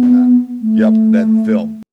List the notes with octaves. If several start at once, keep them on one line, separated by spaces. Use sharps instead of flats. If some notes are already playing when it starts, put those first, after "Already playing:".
Already playing: B3
A3